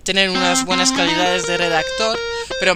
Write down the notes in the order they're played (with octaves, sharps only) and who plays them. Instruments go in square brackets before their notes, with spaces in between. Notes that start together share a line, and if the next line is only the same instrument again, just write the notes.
[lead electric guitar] C4
C4
C#4
D#4
A#4
A#4
A#4
C5
A#4
C5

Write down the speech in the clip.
tener unas buenas calidades de redactor, pero